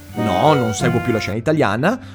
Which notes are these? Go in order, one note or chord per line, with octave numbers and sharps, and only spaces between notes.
G3 C4 D#4 F#4 F#5
G4 B4 F6
G1 D#2 E3 F4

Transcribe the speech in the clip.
no, non seguo più la scena italiana,